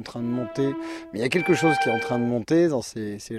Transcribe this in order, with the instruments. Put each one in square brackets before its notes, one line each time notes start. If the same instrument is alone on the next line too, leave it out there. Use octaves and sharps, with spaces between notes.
[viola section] E4
[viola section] A#4 G5 [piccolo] D7